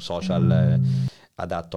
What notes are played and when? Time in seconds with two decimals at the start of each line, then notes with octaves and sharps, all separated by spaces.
0.22 F#3
0.31 C3
0.40 G2